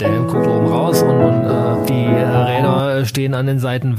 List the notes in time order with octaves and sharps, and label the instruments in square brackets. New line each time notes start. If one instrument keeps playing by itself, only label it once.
[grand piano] E3 C#5
G#3 B3
E3
G#3 B3
A2 E5
G#3 B3 E4
A2
G#3 B3 E4
B2 F#5
A5
F#3